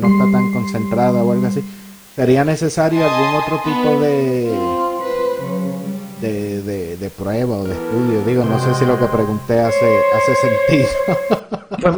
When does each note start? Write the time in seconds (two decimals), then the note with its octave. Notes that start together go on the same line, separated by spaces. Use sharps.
0.02 G3 C6 C7
2.93 D#5 G#5 A5 C6 D#6
3.64 B3
4.46 C4 F4
5.01 B4 C5
5.41 C#3 F#3
5.80 G3
7.65 E3 B3 A4 A#4
8.44 C3 G3 G#3 C4 F#4 G5 C6
9.65 C5 C#5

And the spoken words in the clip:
no está tan concentrada o algo así. ¿Sería necesario algún otro tipo de, de, de, de, prueba o de estudio? Digo, no sé si lo que pregunté hace, hace sentido. Pues